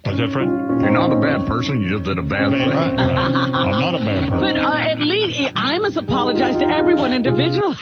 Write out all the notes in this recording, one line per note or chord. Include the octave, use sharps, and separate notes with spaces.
G#2 C#4
G3 C#4 F4
A#2 C#4 F4
C4 D#4
F3 C#4
C#4
F2
D#3
F2
C#3
C4
A#2 C#4
C4
F3
C3 C4
F3 C#4
G#2 C4
D#3
G2 C#4
C4 D#4
G3
A#2
F3
G2
G3
G#2
G#4
G3 D#4 G4
F4
G2 D#4 G4
F4
D#4 G4
F3
F4 G#4
F2
C3 F4 G#4